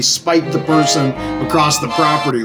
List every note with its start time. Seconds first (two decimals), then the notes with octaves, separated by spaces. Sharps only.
0.40 C#3 E3 G4
0.70 E4 G#4 D5 D#5 F5
1.15 G1 D2 D#4
1.50 A5 D#6
1.89 D5 F5 A5 C6 D6 E6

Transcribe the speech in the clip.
spite the person across the property